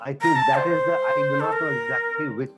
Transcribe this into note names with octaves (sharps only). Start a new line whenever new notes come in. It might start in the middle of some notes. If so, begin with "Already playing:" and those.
A#5
A5
C5
A4
A#4